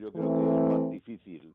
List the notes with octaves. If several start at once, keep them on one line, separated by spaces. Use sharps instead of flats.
E3 A3 C4